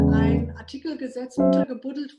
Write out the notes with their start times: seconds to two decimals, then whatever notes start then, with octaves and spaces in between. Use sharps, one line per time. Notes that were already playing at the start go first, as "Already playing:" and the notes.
Already playing: E2 C#3 G#3
1.37 F#3 C#4 F#4 C5 E5